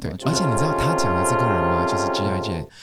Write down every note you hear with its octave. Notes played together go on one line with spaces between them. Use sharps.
C3 G#3 C4 C#4 F4 A4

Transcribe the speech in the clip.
对，就是、而且你知道他讲的这个人吗？就是 G.I. Jane、嗯、